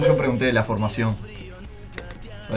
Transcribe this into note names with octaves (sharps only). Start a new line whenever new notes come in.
B4 C5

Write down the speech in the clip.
yo pregunté de la formación. Por